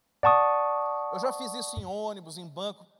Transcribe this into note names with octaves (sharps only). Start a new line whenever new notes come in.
D5 F#5 A5 C#6 D#6